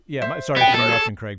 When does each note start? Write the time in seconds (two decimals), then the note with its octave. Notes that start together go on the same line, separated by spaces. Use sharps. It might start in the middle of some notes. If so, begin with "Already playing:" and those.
0.22 C5 E5
0.56 B3 D#5 G5
0.74 G#4 A4
0.88 G#4 C#5